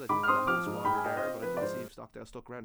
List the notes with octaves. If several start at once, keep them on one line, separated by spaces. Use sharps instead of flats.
G#2 B5 D6
F6
C4 C6 D#6
F3 D6 F6
G#2
G#2 G5 B5
G#5
F4 D#5 G5
C5 D#5
C4
F3 B4
D5
G#2 C5